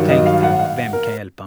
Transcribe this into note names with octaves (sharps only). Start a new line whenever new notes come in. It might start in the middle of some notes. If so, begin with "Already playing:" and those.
Already playing: G2 D#3 F#3
D#5
F5
F#5
F5
A#4